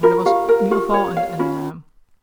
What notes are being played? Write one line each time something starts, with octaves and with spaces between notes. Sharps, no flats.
F4 A#4
G4 F5
A#4
F4 G4
C#5
F5
C#4 F4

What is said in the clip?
Maar er was in ieder geval een, een uh,